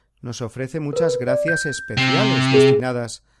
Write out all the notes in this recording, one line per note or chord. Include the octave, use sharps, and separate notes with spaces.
A#4 B4
D5
G6
C3
G#4